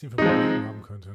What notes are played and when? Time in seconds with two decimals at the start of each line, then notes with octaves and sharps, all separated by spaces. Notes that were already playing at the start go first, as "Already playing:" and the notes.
0.18 D#4
0.22 G#3
0.26 F3
0.29 C4